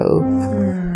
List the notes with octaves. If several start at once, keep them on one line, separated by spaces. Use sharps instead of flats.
G2 C4